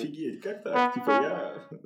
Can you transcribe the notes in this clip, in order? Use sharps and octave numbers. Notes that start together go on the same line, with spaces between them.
B3
C#4